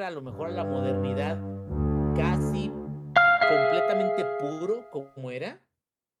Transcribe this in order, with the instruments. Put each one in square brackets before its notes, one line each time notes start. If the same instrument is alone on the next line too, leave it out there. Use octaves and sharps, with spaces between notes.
[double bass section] G2
D2
[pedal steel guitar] F5 F6
G#4 E5 F5